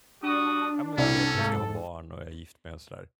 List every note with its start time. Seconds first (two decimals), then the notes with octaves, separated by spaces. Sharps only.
0.23 G3 D4 F#4 D#6
0.97 C2 C#4 E4 A4 D5
1.35 G#2